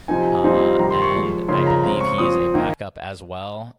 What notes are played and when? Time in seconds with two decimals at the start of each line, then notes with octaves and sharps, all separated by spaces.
0.08 C3 F3 C4 D#4 G#5
0.44 A#2 G3 C4 D#4
0.78 C3 D#3 G3 A#5
0.91 C6
1.02 C#6
1.14 A#2 F3 G#3
1.48 C#3 F3 A#3 D#4 C6
1.66 A#5
1.84 C#3 G#3 C4 A#5
2.01 C#6
2.18 A#2 F3 C4 D#6
2.54 D#3 A#3 D#4